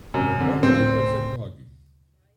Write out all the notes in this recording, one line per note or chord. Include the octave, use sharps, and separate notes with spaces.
G#1 F#2 C3
D3 C4
D2 A2 A3 C4